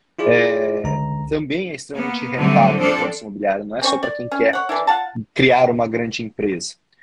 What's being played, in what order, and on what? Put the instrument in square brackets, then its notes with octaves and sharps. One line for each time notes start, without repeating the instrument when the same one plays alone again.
[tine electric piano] E4 F4 G#4 D5
C#2 D3 A#5
[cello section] A#3 B3
D3 F#3 G3 A3 C4
F3 C4 D4 A4 D5
[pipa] C4 C#4 C5 C#6
D5
C#4
C#5 F#5
E3 D4 E4
F4 F#5 A5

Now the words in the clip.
é, também é extremamente rentável em corporação imobiliária, não é só para quem quer criar uma grande empresa.